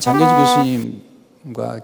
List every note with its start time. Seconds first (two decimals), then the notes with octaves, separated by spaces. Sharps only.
0.06 B3
0.13 G4
0.20 B3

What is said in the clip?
장계지 교수님과